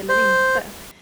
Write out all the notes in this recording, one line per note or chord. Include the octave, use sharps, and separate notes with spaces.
C5